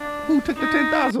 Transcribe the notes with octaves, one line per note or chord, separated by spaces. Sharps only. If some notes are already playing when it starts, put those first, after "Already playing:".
Already playing: D4
D#4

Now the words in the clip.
who took the ten thousand?